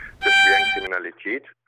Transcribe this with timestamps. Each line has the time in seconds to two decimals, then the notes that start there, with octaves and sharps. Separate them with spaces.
0.23 G5